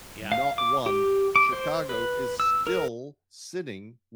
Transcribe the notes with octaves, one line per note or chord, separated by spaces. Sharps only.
F5
D6
G4
D6
C5
B4
E6
A#4